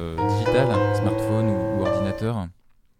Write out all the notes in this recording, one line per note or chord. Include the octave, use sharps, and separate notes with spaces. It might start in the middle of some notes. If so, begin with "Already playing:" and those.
G#2 A#4
A#2 B4
G#2 C5
A2
D5